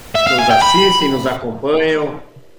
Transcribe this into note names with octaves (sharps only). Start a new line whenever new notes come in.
E5
F5
G#5
G5
B5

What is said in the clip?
nos assistem, nos acompanham.